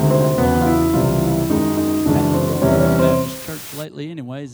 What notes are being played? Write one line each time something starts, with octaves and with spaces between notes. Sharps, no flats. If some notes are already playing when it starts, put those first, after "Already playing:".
Already playing: D2 C3 D#3 G#3
C4
E2 C#3 F#3 B3
F4
E4
C#2 C3 E3 G3 F4
E4
F#2 D#3 G#3 D#4
D#4
F#2 C#3 E3 G#3 D4
C4
E2 C3 E3 G3 C#4
C#4
C#4
C4